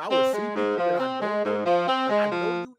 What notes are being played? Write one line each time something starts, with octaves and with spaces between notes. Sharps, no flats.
C4
G#3
G#2
F3
C4
G#3
G#2
F3
C4
G#3
F3